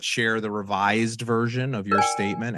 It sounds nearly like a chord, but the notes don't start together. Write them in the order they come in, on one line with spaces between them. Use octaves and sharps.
A#4 D5 G#5 G5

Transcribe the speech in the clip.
share the revised version of your statement